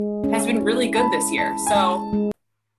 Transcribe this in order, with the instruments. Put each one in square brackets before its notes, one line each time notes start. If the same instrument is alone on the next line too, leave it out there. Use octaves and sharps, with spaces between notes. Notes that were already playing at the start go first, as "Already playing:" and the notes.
Already playing: [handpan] G#3
C#4
E4
[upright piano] A5
[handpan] G#3 [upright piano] B5
[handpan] E4 [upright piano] A5
[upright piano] G#5
[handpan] G#3 [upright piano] A5
[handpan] G#3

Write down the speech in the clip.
has been really good this year. So